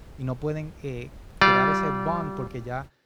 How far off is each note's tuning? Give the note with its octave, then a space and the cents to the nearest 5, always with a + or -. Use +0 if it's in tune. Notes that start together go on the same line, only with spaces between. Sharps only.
G3 -25 F4 +0 D5 -5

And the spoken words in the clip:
y no pueden eh, crear ese bond porque ya